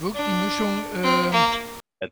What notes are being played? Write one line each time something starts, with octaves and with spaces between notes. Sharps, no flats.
D4
C4
A#3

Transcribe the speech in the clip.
wirkt die Mischung, äh, Er